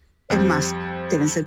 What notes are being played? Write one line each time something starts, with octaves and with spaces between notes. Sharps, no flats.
F2 G3 C4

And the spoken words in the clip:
Es más, deben ser